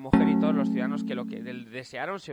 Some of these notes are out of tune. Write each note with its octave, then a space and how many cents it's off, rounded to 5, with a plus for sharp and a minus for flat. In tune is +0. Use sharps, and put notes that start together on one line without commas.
F#3 +0 A3 +0 C#4 -25